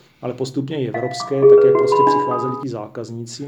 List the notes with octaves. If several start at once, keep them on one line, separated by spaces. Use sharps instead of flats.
F5
D6
G#4
B4
F#4
B5
D4
D#6